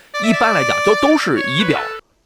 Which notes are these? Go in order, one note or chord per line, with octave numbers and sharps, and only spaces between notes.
D5
E5
D5
C#5
B4
A4